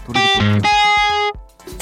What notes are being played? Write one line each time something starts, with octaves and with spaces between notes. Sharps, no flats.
G4
G#2
G#4